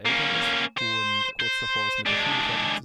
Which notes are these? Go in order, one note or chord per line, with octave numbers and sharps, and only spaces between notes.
A#3 C#4
C5
C5
G#3 D4